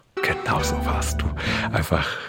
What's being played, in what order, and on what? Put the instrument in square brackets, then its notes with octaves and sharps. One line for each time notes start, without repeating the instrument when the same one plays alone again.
[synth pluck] F#4 G4 E6
[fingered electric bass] D2 [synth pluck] B3 F#5 G5
[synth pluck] A1
[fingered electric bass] A2 F3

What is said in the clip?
Genau so warst du. Einfach